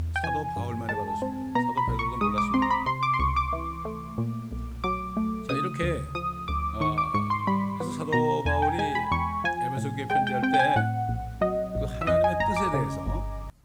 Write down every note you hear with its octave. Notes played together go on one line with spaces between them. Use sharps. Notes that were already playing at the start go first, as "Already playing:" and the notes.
Already playing: E2
G5
E3 G#5
G2
G#3 A5
C4
B2 A#5
B5
B1
C#6
G#3 D#6
D6
C4 C6
A#5
B5
C3 C6
D6
C6
C#2 C#6
D6
E3
A3
A#2
B1
F#3 D6
A3
C#3 D#6
D2
F3 D#6
D2 D6
D#3 C#6
D6
G#2 C#6
C6
G3 B5
B3
B2 A#5
E2 G#5
G5
G#3 G#5
B5
E2 C#6
F3 G#5
A2
G#3 G5
G5
C4 G5
G5
G#5
A2 F#5
A#1
F#3 D#5
A#1
E5
F2 D#5
G#5
G1 A#5
D6
C#3
G1